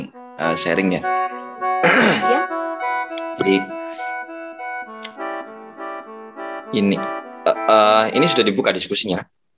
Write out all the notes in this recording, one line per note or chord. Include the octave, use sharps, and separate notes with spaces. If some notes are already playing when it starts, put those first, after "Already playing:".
B3
F#4 C#5 F#5
B3
F#4 C#5 F#5
B3
F#4 C#5 F#5
B3
F#4 C#5 F#5
E4
B4 F#5
E4
B4 F#5
E4
B4 F#5
E4
B4 F#5
A3
C#4 E4 G4 D5
A3
C#4 E4 G4 D5
A3
C#4 E4 G4 D5
A3
C#4 E4 G4 D5
B3
E4 A4 E5 G5
B3
E4 A4 E5 G5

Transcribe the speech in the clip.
uh, sharing ya? Iya. Jadi ini uh, uh, ini sudah dibuka diskusinya.